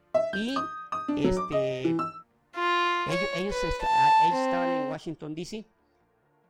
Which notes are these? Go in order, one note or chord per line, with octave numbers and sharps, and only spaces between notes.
E5
G6
D#6
D#6
D4
F#3
D6
D#5
E3
E6
F4
C#5
B4
A5
C4